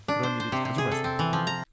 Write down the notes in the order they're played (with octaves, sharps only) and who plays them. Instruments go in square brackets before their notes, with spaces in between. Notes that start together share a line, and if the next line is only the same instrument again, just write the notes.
[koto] D4
C5
C5
C3
C3
G#4
A4
C4
E3
F3
A#5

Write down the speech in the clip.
그런 일이 자주 발생합니다.